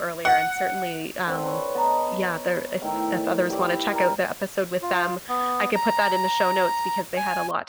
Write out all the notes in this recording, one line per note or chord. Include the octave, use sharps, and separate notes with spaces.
F#5
D3 C4
B4 C#5
B3 D#5 A5 A#5
A2 D#3 G5
E4 G4 D5 D6
A#4
F4
B3
A#5
G#5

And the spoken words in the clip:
earlier, and certainly, um, yeah, there. If if others want to check out the episode with them, I could put that in the show notes because they had a lot